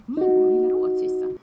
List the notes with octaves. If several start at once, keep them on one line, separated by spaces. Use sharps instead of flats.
D#4 F#4